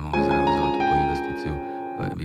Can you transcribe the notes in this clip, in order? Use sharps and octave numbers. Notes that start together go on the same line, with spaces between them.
F3 G#3 C#4 G#5
G#5
A#5
G#5
G5